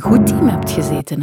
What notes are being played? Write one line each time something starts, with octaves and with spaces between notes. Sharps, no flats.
C#2 F#2 A2